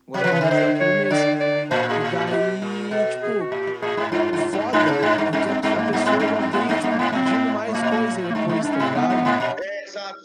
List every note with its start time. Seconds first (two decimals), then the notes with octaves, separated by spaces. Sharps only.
0.14 F#3
0.21 F3 B4
0.32 E3
0.41 D#3
0.50 D3 C5
0.80 C#5
1.05 C#5
1.10 D3 D5
1.41 D5
1.71 A2 C5
1.91 G#4
2.11 G4
2.27 A#2
2.31 B2 G4
2.62 A#2
2.91 B2 A4
3.22 G#4
3.41 F#4
3.51 A2 G4
3.67 A#2
3.82 A2 G#4
3.97 G#2
4.12 G2 F4
4.33 G2
4.53 G2
4.72 G#2 D#4
4.88 C#3
4.99 E4
5.03 G#2 D#4
5.18 G2
5.33 G2 C#4
5.48 C4
5.63 G2 C4
5.78 A#3
5.93 G2 B3
6.06 G#2 C4
6.20 G2 C#4
6.38 C4
6.53 G#2 B3
6.69 G2
6.83 G2 B3
6.92 A#3
6.99 G#2 B3
7.13 A2 C4
7.25 G#2
7.68 A3
7.74 A2 A#3
7.82 A#2
7.91 A2
8.30 A#3
8.35 G2 A3
8.49 G2
8.64 G2 D4
8.74 C#4
8.80 G#2 C4
8.95 G2 B3
9.10 G2
9.25 G#2
9.40 A#2